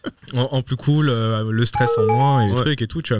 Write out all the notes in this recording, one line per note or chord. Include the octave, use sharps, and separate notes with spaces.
G#5
A#4
A4
G#5
G#5